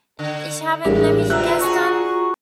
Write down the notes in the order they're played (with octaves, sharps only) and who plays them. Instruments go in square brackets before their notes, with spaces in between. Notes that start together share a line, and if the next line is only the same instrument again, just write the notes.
[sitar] D3
[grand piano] A1 G3 G#3 [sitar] A2 [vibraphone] D4 A#4 E5
[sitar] B2 D3 C4 [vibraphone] F4 A#5 [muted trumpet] E5 [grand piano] F#6
[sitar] F#4 G#4 [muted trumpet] C#6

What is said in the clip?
Ich habe nämlich gestern.